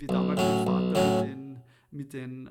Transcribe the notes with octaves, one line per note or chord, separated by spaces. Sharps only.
B1
A2 F#3 C#4
B1
A2 F#3 C#4